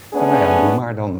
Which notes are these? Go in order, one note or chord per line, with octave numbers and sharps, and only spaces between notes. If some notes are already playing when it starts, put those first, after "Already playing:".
A3 B3 C#4 D4 G#4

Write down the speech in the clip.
Van, nou ja, doe maar dan.